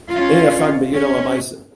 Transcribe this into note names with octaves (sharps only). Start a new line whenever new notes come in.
C#4 F4
C#4